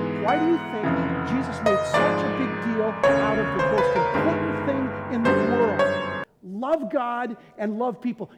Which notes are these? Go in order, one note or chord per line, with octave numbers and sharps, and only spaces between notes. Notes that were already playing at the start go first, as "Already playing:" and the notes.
Already playing: G#2 E3 G#3 B3
F#5
F1 F2 C#3 E3
D#5
G#1 G#2 F3 G#3 D5
E1 D2 C#3 C#5
C5
B4
A#4
G1 G2 D#3 G#3
G1 F#2 D3 G3 C5
C#5